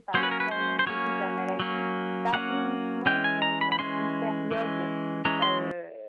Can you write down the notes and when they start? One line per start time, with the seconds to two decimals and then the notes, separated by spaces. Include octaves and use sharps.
0.14 F#3 A#3 C#4 C5
0.23 B4
0.31 A#4
0.40 B4
0.51 C5
0.79 C5
0.87 F#3 A#3 C#4 C#5
1.60 F#3 A#3 C#4
2.33 F#3 A#3 C#4 F#5
3.06 E3 G#3 C#4 G5
3.24 G#5
3.42 A#5
3.61 B5
3.72 B5
3.79 E3 G#3 C#4 C6
4.51 E3 G#3 C#4
5.25 E3 G#3 C#4 A#5
5.42 C6